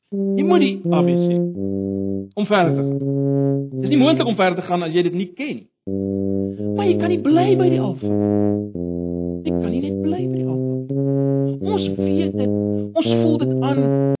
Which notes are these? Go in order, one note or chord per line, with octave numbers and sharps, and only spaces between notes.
G3
F3
G2
C#3
C#3
C3
G2
G#2
C3
G#2
F2
F2
G2
C3
C#3
G2
G2
G#2
A#2
C3
C#3